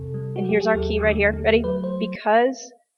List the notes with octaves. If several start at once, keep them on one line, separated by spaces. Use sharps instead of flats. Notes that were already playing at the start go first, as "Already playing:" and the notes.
Already playing: F2 C3 A4
G3
F#4
F#3 G4
G#4
D#2 A4
D3
A3
F#3 B4
C5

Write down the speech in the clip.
And here's our key right here. Ready? Because